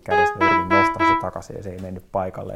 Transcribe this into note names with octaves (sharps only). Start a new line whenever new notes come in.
G#4
E4
E4
E4